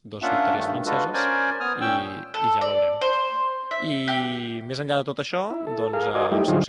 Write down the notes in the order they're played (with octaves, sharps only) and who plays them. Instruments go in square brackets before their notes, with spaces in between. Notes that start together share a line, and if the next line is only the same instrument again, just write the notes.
[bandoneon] A#3 C#4 D4 F4 E5 F#5
G2 D#3 A3
G#3 D4 F4 F#4 A4 B4
C#4 A#4 C5 D5 G#5
B3 G#5 D#6 F6
A#2 C#4 G5 E6
[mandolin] A4
D5
C5
E5
G4
[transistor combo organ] E4
A4
G#4 A#4 F5
F#4 A#4 C5 D5 D#5 G#5
G3 A3 D#4 E4 G4
D3 F#3 D#4 F4 G#4 C5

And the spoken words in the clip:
dos victòries franceses, i, i ja veurem. I més enllà de tot això, doncs, eh, si us